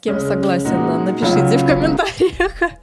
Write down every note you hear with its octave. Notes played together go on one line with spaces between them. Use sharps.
C#3 G#3 C#4
A#2 G#3 D#4 F#4
C#2 C#3 F#3 C#4 F4
D#3 G#3 B3 D#4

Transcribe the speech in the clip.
кем согласен, напишите в комментариях.